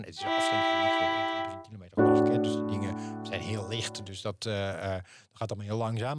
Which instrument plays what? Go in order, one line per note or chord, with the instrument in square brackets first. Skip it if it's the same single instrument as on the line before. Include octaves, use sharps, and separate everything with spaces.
[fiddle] E4 G4
[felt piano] A2 D4 F#4